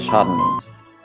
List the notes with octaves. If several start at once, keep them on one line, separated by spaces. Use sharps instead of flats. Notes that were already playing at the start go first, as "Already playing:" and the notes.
Already playing: B2 F#3
B5
B5
C6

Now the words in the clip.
Schaden nehmt.